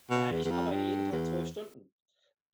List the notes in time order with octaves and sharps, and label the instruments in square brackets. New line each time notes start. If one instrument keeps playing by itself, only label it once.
[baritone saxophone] B2
E2
E2
F2
G2
E2